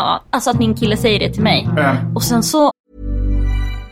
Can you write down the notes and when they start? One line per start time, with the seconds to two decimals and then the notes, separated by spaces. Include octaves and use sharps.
0.53 F#2 C3 A#3
0.81 C2 B2 F3 A#3
1.39 G2 D#3 F#3
1.65 A#2 E3 F3
2.23 B1 E3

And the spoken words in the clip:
annat. Alltså att min kille säger det till mig. Eh, Och sen så,